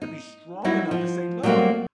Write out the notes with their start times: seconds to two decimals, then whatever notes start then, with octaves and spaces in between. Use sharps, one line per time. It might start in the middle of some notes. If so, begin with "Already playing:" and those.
0.02 D#4
0.64 F#3 G3 D#4 E4 F#4
0.91 F3
1.43 F#3 G3 A3 A#3 C4 F#4